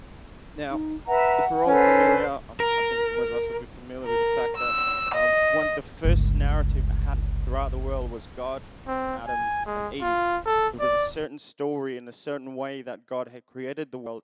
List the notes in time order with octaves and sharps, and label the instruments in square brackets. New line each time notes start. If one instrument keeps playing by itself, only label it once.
[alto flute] D#4
[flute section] B4 E5 A#5 [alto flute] F#5
[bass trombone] C#4 [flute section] A4 B4 C5
[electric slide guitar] A#4
[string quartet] A#4
E6
D#5
[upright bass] G1 C#2
[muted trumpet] C4
G#5
G#3
F4
A4
D5